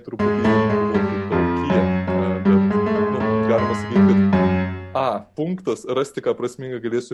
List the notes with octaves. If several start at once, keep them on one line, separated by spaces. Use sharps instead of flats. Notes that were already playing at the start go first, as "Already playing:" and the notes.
G#2 G#3
A2 A3
G#2 G#3
G2 G3
F2 F3
F#2 F#3
F#2 F#3
G2 G3
G#2 G#3
A3
G#2 G#3
A2 A3
G#2 G#3
G2 G3
F#2 F#3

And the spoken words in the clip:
truputį buvo kitokie, bet nu, galima sakyti, kad A, punktas, rasti, ką prasminga galėsiu